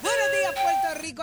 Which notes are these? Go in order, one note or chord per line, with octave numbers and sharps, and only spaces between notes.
C#5
G5